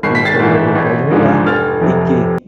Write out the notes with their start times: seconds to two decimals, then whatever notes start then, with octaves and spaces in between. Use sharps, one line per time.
0.03 G#1 C7
0.15 B6
0.25 A6 C7
0.39 G#2 E3
0.75 A1
1.11 G#2 F3 G#3 D4
1.46 F1 F6 A6
1.81 F2 C3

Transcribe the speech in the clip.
culto ao Evangelho no lar e que